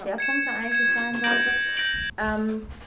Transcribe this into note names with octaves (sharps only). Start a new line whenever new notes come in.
G#6 C#7 E7
G#6 C#7 E7
G6 A#6 D7 F#7
G6 A#6 D7 F#7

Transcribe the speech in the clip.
Schwerpunkte eigentlich sein sollte. Ähm,